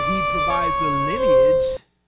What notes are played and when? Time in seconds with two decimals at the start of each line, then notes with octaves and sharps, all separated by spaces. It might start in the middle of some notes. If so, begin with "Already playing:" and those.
Already playing: D5
0.50 C#5
1.18 C5